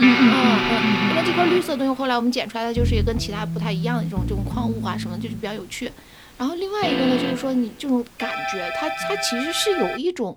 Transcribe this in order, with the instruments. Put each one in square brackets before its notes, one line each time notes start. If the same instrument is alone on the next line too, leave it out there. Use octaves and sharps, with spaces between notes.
[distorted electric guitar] B2 G3
[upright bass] E1
E3
A#1
A1
[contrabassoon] A#1 [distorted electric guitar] F3 A3 [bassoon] B3
[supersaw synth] E5 G5 A6 D7 D#7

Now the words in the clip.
嗯嗯嗯。那么这块绿色东西，后来我们捡出来的就是也跟其他不太一样的这种这种矿物啊什么，就是比较有趣。然后另外一个呢，就是说你这种感觉，它它其实是有一种